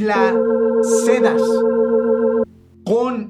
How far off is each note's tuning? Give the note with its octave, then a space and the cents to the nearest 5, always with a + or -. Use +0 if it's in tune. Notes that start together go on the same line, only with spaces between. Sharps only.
A#3 +0 A4 +40 C5 +0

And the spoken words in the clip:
la cedas con